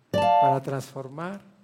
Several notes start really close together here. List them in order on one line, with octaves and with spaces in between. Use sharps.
D5 A5 F5